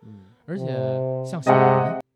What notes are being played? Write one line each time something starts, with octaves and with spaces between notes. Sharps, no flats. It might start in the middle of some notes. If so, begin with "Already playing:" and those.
C3
C3 G#3 D#5 F#5